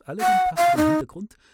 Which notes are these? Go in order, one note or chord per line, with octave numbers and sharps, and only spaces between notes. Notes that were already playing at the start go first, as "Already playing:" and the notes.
F#5
F5
D#4